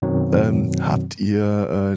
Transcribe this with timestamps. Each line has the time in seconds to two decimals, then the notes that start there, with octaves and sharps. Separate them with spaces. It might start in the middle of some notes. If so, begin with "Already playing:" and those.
0.02 F#2 B2 D#3 F#3 C4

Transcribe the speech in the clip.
Ähm, habt ihr